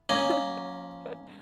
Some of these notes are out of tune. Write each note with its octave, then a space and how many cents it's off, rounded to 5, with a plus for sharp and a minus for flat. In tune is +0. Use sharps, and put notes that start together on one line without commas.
A#3 +0 C#4 +0 D#5 +0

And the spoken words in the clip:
哦，